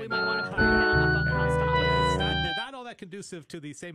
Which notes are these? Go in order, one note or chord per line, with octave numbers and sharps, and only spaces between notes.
F#2 F#3 A4 F6
F#1 B1 G#3 A3 D#4 F#4 A4 F#6
D2 C3 D#3
G3 B3 D4 B4
F#2 B5
G5